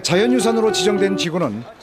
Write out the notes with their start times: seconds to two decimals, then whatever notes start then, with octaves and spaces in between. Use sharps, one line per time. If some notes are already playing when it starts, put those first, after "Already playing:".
0.13 F#4
0.41 G4
0.68 F#4
0.96 D4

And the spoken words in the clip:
자연유산으로 지정된 지구는